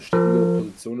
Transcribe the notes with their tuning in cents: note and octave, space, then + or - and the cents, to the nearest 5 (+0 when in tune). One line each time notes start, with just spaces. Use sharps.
F3 +0 A#4 -35